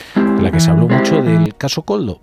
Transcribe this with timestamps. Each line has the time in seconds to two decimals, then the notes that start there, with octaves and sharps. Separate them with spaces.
0.16 G#3 C4 E4 G4
0.53 E3
0.90 G#3 C4 E4 G4
1.26 E3